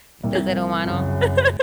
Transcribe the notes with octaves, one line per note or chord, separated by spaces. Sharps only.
C2
F#2 C#3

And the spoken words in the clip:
este ser humano.